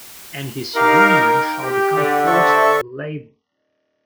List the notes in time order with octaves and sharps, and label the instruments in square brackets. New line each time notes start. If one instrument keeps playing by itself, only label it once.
[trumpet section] D#4 A#4 [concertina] G4 F5
[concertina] G5
[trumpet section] G4
[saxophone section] D3
[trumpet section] D4 C5 E5 [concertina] A4 C#6